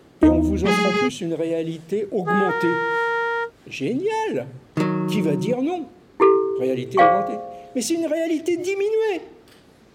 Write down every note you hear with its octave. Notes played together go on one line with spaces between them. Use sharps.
D#2 B3 D#4
F#3 G#3 A3 G#4
G#4
A#4
D#3 F#3
E4 G4 A4
G#4 C5 D5 F5 G5 C#6